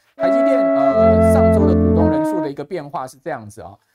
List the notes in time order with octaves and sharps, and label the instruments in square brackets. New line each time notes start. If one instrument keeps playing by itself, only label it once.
[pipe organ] C#4 [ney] E5
[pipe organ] F2 A3
[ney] D4
D#4